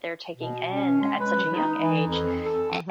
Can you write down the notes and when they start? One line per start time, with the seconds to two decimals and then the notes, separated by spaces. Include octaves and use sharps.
0.37 B2
0.71 C#4
1.01 G#3
1.20 B4
1.52 D#4
1.78 E3
2.08 F2
2.45 A4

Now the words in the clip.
they're taking in at such a mm-hmm. young age. A- mm-hmm.